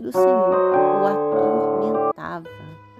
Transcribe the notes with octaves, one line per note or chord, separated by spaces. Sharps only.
F#3 F#4
C5 D#5
D3 G5 G#5
A2 F#5
G4